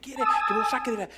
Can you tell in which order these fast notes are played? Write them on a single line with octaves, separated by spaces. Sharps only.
A5 E6 D#6 G#5